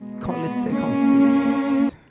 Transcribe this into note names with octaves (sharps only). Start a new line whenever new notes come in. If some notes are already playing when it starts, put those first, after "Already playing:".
Already playing: B2 G#3
B3
A#3 C#4